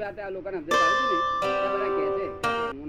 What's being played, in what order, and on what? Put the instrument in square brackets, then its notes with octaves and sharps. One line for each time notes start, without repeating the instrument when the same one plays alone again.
[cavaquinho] C5 D5
[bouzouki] G3 B3 C4
A#3 G5